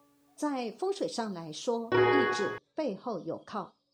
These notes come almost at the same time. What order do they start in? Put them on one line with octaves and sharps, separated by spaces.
F#4 A#4 G#4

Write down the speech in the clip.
在风水上来说，意指背后有靠，